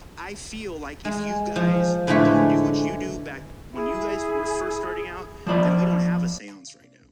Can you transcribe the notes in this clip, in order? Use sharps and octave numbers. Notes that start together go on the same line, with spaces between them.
G#3
F3
A2 D3 G#3 A3 B4 C#5
E4 G#4
F3 C5 D5 B5